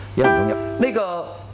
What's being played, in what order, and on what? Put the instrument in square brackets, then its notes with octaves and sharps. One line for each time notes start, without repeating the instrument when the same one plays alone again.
[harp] E4 G4 G5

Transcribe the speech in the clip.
也很重要。那个。